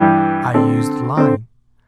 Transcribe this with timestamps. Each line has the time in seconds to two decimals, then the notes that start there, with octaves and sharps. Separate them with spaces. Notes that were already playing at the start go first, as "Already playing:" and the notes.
Already playing: G2 E3 G3
0.54 D3 C4 A4 C5
1.17 D3 C4 A4 C5